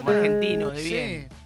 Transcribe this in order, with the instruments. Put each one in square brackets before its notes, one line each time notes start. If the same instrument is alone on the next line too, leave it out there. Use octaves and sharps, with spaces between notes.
[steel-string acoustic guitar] G#3